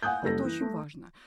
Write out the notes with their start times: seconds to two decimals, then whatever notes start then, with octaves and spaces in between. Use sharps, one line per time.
0.02 F5 F#5 G#5 D#6 F#6 G6
0.23 F#1 G3 A4 A#6
0.44 E3
0.61 A3